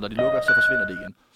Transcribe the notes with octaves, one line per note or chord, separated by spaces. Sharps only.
D#5
F#6